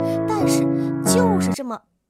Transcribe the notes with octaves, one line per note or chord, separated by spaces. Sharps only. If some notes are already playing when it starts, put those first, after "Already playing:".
Already playing: A2 E3 C#4 E4
C#3 E3 C#4 E4
F#2 F#3 C#4